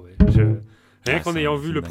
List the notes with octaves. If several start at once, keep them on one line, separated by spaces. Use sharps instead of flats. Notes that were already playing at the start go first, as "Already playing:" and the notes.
G#3
G#2
A2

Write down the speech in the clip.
Ouais. Je... Rien Ah, qu'en ayant vu le dingue.